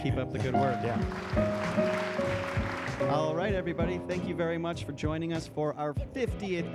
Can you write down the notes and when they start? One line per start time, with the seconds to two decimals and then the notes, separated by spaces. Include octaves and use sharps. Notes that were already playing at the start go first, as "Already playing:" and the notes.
Already playing: D#3 F5
0.13 C3
0.54 G#2 F5
0.96 F#3
1.36 G#2 D#5
1.77 F#3 D#5
2.18 F2 C#5
2.59 F2
3.00 C3 C#5
3.41 F2
3.82 F2
4.23 F2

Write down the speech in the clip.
keep up the good work. Yeah. All right, everybody. Thank you very much for joining us for our 50th